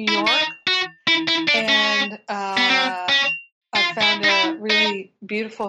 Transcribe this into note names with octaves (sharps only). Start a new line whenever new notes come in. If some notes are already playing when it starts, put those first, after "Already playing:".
E4
D#4
F#4
E4
E4
D4
C#4
B3
C4
C#4
F4
E4
D#4
E4
D#4